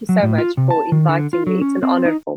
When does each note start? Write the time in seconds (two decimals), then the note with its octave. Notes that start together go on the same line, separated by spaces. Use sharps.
0.09 F#3
0.23 A2
0.38 F4
0.57 C3
0.70 A5
0.92 D#3
1.09 D3
1.33 F4
1.47 F#3
1.61 C#4
1.83 C4
2.05 D#4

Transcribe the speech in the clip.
you so much for inviting me. It's an honor for